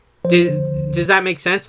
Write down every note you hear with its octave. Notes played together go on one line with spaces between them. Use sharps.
F3 C5
D3
D2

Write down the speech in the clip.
Did does that make sense?